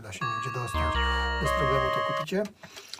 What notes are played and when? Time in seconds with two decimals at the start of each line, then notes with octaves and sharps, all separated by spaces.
0.21 C#6 D6 G#6
0.74 D#2 D#4 C6
0.95 C2 A#4 A#6 F#7
1.45 C#5 D#5 C6